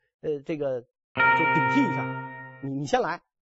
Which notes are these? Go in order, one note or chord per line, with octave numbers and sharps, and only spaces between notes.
C3 A#4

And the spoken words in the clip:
呃这个就是顶替一下，你你先来，